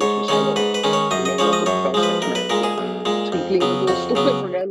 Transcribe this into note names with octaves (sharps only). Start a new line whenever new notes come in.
G#2 C#5
D#3 G#3 C#4 C#5
G#2 B4
B4
D#3 G#3 C#4
C#5
F#2 D#5
D#5
F3 G#3 C#5
D#5
F#2 C#5
F3 G#3
B4
B1 A#4
B4
A#2 G#3 A#4
G#4
B1
A#2 G#3
F2
C#3 F#3 B3
F2 F#4
C#3 F#3 B3